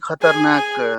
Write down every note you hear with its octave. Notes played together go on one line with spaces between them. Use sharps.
G#4 G#5
G#5